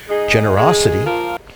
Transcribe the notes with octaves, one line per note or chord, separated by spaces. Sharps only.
G#3 D#4 G#4
G#3 D#4 G#4
F3 A#3 F4 A#4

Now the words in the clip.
generosity,